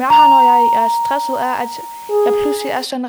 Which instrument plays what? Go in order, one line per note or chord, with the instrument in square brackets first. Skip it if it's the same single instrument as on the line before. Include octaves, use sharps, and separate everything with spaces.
[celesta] A#5
[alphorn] G#4